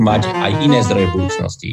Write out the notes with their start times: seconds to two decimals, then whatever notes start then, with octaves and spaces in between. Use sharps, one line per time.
0.09 D#2
0.22 F#3
0.33 F3
0.51 D#3
0.68 B3
0.84 B3
0.98 F4
1.17 C#4
1.29 A4